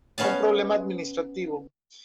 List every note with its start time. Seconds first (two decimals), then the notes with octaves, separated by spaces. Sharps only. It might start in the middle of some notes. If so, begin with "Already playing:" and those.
0.18 B3 C#4 F5 A5